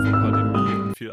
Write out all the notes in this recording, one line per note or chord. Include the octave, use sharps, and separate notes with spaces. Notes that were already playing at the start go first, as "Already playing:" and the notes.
Already playing: G#1 F6
E6
A3
E6
G3 D#6